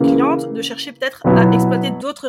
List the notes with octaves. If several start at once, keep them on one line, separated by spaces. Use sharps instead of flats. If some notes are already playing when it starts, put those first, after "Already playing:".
Already playing: C#3 E3 A#3
B2 F#3 B3 E4